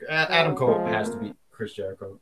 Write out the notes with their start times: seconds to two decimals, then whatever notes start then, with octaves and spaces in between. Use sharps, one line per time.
0.29 F#3
0.67 F3 G#3
0.86 A3
1.05 A#3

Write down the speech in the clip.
Adam Cole has to beat Chris Jericho.